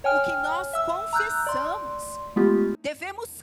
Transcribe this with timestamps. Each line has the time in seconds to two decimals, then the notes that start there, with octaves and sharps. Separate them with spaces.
0.04 C#5 G5 G#5 F6
0.73 E5 E6
1.13 A#5 E6 F#6 G6
1.46 D5 C6
2.36 G#3 A3 B3 F4 G4